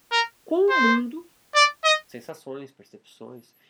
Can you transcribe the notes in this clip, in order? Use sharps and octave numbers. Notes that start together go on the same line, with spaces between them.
A#4
C5
D5
D#5